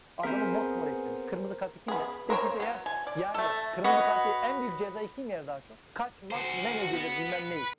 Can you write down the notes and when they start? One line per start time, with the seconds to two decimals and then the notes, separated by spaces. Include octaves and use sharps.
0.23 B3 C4 G#4 A#4 C5 E5
1.88 B3 G#4
2.30 A#4 C5 C#5
2.60 F#3 B3
2.86 G#5
3.07 D5
3.34 A3 A4
3.84 F#4 B4 C#5 D#5
6.31 F#4 C5
6.80 F#4
6.94 B3
7.30 B4